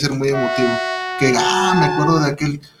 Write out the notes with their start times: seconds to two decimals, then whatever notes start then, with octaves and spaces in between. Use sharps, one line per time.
0.33 F#4 E5
1.36 F#4 G#5 A5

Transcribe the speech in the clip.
ser muy emotivo. Que, ah, me acuerdo de aquel,